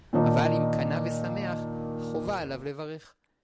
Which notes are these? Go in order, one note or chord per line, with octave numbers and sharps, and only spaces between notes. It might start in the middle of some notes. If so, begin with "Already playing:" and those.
A#2 D#3 A#3 D4 D#4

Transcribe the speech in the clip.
אבל אם קנה ושמח, חובה עליו לברך.